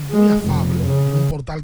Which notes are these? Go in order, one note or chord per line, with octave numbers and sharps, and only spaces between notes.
G#3
F1
C#3